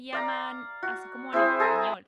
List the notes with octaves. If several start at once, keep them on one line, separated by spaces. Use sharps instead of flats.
D5 F5 A#5
F#4
C4 E4 G#4 C5
G#4 A4 G#5 A#5